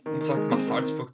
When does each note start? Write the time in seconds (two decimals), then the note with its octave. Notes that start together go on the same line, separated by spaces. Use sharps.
0.06 D#3
0.21 D#3
0.36 G#3
0.52 C4
0.67 D#3
0.82 D#3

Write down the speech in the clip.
und sagt, mach Salzburg,